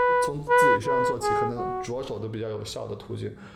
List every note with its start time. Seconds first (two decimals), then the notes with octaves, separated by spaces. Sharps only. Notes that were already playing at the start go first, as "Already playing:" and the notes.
Already playing: B4
0.50 B4
0.86 B4
1.22 G#4
1.57 F#4